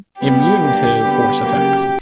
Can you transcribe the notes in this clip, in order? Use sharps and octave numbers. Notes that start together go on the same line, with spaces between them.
B2 G3 B3 G4
D3 F#3 A#3
D3 G3 B3
C#3 F#3 A#3 G4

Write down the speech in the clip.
immune to force effects.